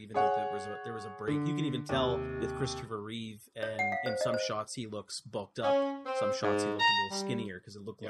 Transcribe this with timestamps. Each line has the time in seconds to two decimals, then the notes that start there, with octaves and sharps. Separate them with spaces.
0.14 G#4 C#5 F#5
1.27 D3
1.89 D#2 C3
3.63 C#5
3.79 F#5
3.92 F5
4.06 C5
4.21 D#5
4.34 C5
5.63 C#4
6.06 C4
6.43 G#2
6.79 A#5
7.11 G3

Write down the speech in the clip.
Even though there was a, there was a break, you can even tell with Christopher Reeve, and in some shots he looks bulked up, some shots he looked a little skinnier because it looked Yeah.